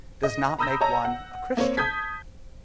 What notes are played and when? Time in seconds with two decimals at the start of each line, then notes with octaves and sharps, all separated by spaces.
0.23 D#5
0.58 A#5 B5 D#6 E6 G6 A#6
0.81 C#5 D#5 A5 A#5
1.05 F#5
1.57 A#3 C4 C#5
1.77 A5 D#6 G6 G#6 B6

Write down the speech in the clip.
does not make one a Christian.